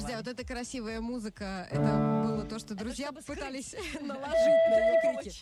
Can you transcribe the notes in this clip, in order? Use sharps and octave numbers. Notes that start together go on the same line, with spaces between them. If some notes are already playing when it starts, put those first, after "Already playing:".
D3 A3
E5